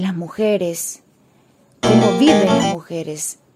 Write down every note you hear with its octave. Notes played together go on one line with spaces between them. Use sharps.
B2 G3 A#3 E4 G5
A#3 G4
G#2 D#3 D#4 G4 G#4
A3 A#3 C#4
G3 G5 B5